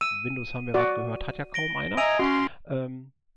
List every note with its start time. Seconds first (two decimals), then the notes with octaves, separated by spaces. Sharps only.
0.01 E6 D#7
0.74 F#4 D5
1.54 A#6 D7 G7
1.97 D#5 E5 G#5 A#5 D#6 D7 F7
2.19 C#4 F#4 C6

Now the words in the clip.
Windows haben wir gerade gehört, hat ja kaum einer. Ähm,